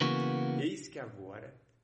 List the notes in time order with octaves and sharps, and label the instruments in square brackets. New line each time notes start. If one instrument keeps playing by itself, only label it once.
[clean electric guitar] C#3 E3 A#3 B3 F#4